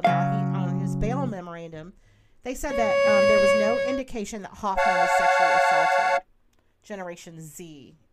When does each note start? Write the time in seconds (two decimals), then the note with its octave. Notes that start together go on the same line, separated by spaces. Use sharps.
0.04 C#3 F#3 F5
2.73 C#5
4.77 C#5 F5 F#5 A5